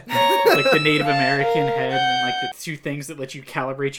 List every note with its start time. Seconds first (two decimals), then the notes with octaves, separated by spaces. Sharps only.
0.11 C#5 A#5
0.51 E6
1.04 F5 A5
1.38 A#4 F5
1.91 F#5 G6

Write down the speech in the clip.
like the Native American head, and then like the two things that let you calibrate